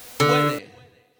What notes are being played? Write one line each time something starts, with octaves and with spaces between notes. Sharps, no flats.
D3